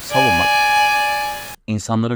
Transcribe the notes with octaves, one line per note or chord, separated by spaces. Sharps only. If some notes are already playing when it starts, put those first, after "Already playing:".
D5 G#5